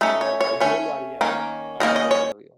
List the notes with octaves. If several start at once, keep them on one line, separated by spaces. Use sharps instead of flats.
A3 C#4 D#4
C#5
C#5
A3 C#4 C#5
D#3 A#3 C#4
D#3 A#3 C#4 D#5
D#5
C#5